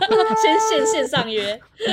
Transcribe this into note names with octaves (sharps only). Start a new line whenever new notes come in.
A4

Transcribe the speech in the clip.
先线线上约，